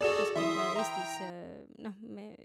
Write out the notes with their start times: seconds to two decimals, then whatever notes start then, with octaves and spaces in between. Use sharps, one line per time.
0.01 F#4 G#4 A4 D5 E7
0.36 E3 E5 C6 D#6
0.76 G5 A#5